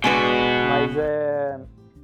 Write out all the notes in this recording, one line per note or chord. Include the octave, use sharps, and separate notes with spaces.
B2 G#3 D4 F#4 B4